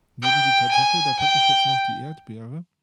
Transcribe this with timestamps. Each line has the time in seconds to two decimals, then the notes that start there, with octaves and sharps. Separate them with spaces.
0.22 G5
0.71 G#5
1.19 G5